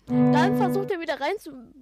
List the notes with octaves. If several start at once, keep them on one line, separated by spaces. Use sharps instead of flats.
D3 B3